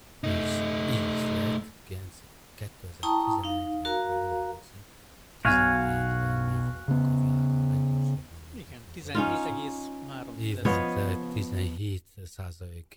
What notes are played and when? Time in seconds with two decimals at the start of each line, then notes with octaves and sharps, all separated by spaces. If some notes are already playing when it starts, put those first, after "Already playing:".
0.24 A3 D#4
3.03 E4 G5 A5 A#5 C#6 D#6
3.44 D#4 F5
3.85 F#4 A#4 F5 A#5
5.45 B1 B2 F#4 F5 G#5
6.88 C#3 B3
9.15 C#4 D#4 F4
10.65 F3 B3 C#5 D#5